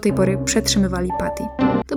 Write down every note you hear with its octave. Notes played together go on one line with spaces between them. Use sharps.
C2 C#4
D5 A5
B2 G3 A#3 C4 D4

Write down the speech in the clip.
tej pory przetrzymywali Patty. To